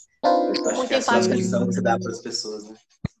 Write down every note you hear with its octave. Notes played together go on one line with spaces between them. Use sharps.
C4 D4 D#4 F4 B4 C5
A2 F#3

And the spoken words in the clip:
Eu sou eu muito empática. É a atenção que você dá para as pessoas, né?